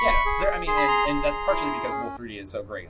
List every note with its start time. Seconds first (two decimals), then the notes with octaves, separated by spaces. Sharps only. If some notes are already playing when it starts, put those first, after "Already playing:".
Already playing: B5 C#6
0.26 G#4
0.67 G#4 C6
0.77 B5
0.88 A#5 C6
1.08 G#4
1.50 E4
1.91 C#4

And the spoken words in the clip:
yeah, there. I mean, and, and that's partially because Wolf 3D is so great.